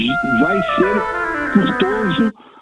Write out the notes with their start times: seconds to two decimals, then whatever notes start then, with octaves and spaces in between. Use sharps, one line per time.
0.09 F5
0.23 F5
0.38 F5
0.53 E5
0.69 D5
0.83 B4
0.98 A4
1.13 F4
1.24 E4
1.35 D4
1.46 C4
1.57 C4
1.69 B3
1.81 C4
1.92 B3
2.02 C4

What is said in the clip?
vai ser custoso,